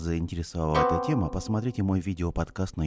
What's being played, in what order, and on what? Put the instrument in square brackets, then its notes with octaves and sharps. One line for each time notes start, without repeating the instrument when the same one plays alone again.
[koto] B3 C4 F#4 G4 G5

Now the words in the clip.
заинтересовала эта тема, посмотрите мой видео-подкаст на